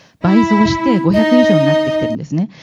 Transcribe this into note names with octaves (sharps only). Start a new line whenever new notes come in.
E4
D#4 D#5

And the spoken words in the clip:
倍増して500以上になってきてるんですね。